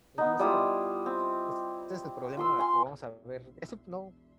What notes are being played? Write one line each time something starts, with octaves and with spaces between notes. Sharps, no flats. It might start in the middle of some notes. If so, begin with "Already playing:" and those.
B3 D#4
G3 E4 F4 D#6
C4
F4 C6 E6
F5 G#5 C6